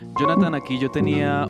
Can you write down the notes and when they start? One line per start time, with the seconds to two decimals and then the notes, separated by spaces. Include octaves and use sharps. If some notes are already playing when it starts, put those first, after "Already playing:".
Already playing: A#2 F3
0.16 C6
0.24 C#5 C#6
1.00 G#2 F#3